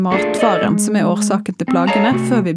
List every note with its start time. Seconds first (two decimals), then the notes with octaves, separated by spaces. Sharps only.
0.12 A3 A#3 D4 F4 G#4
0.39 E4 A4 D5 D#5
0.63 G#3
1.68 C4
1.87 A4 C#5 D#5 F5 A5 A#5
2.11 C3 A3 F#4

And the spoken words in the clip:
matvaren som er årsaken til plagene, før vi